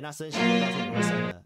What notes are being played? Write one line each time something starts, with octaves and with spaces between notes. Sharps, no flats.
F#3 A#3 F4
A#2 F3 G#3